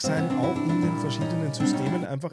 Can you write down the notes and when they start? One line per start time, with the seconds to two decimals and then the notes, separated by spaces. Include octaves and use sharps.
0.04 C3 E3 G3 A#3 C4
0.17 B3 C#4
0.30 C4 D4
0.43 E4 F#4
0.56 D4 E4
0.69 D4 E4
0.82 A#2 G3
1.21 C#4 D#4
1.60 B2 G3 C4 D4
1.73 C#4 D#4
1.86 D4 E4